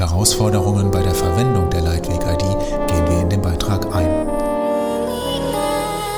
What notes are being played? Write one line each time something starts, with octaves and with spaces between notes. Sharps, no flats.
C3 E3 A3 C4 F#4
G4
D2 C#3 F3
D4
D2 D3 F3 G#3 C4 D4
E4
A#2 G3 A#3 C#4 D#4
D4
G#2 E3 G3 C#4
D4